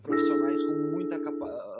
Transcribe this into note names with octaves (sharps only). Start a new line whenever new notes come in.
D4 E4 G#4 A4 E6 A#6